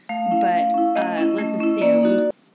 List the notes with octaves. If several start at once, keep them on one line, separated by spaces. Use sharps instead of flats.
A3 F5
C#4 E4
A3
C#4 E4
A3 D#5
C#4 E4
A3
C#4 E4
A#3 D5
D#4 F#4